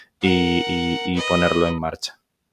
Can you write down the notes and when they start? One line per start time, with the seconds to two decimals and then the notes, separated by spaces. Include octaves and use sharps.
0.22 A#4 F#5
1.15 B4 D#5